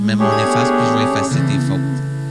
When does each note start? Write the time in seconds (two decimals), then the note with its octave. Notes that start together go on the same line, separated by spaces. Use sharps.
0.20 A3 D4 G4 G#4 C#5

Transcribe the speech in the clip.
mets mon efface, puis je vais effacer tes fautes,